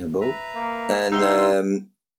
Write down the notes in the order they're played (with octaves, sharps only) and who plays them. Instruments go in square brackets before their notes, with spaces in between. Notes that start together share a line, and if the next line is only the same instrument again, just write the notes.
[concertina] B4 E5 A#5
[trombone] A#3
[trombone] C3 [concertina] C4 F5 F#5 [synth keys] D#4 C6 [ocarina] E6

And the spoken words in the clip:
gebouw. En ehm,